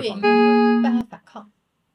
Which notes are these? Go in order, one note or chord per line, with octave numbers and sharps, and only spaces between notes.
A#3 G#4